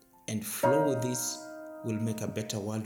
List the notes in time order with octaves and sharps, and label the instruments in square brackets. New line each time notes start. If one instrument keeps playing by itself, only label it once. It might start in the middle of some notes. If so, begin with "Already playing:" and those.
[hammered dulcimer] D#4 F5 B5 [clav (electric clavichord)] C#5